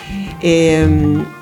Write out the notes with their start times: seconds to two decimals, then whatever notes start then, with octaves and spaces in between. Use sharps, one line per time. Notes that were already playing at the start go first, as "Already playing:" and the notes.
0.09 G3
0.27 E3
0.50 F4
0.68 C4
0.82 F2
0.98 G2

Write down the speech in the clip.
eh,